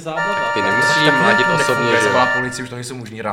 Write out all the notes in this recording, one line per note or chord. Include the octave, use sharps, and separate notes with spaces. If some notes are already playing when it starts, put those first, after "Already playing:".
D5 A#5 F6